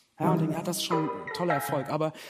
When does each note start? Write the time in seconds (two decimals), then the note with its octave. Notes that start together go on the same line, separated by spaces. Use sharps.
0.23 C#3 E3 G3 E4 A#4 D#5
0.91 G4 A#4 D5 B5 D#6
1.27 A4 A#6
1.50 E5 F5 G#5 E6 G6 A#6
1.69 C#3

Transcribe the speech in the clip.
Ja, und denken, ja, das ist schon ein toller Erfolg. Aber